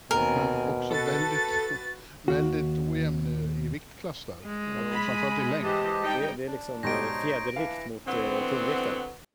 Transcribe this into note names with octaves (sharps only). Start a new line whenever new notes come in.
D#2 B2 C4 A#4 G#5
F#4 A4 B4 A6
D#2 F#4
G#3
G#5 B5
E3 G4 C5 D#5 A5
G3 D#4 G5
D4
G#2 B2 D#4 G4 C5 C#5 A#6 D7
E3 D4 F5
D3 E3 F#3 B3 C4